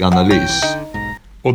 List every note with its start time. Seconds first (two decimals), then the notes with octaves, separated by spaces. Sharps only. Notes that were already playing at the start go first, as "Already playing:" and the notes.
0.12 F3 F#5
0.31 A#1 F#3 C#5 G5
0.49 C2 E3
0.62 D3 D#4
0.94 B1 G#2 A#5